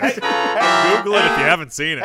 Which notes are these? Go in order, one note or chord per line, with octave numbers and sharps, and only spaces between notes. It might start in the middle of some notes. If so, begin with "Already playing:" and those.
C#3 F4 A4 B4 C#5 A#5
E3 F#3 F4 G4 A#4 E5
A3 A#3 G4 G#4